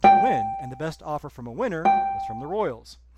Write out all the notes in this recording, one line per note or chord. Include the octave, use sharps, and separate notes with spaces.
G5
G5